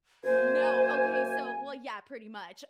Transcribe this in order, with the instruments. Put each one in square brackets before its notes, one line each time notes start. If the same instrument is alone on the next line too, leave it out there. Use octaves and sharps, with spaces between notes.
[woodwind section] F#2 A#3 G#5 [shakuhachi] C5